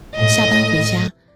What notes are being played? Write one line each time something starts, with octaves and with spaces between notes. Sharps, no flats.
A2 D#5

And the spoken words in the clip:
下班回家，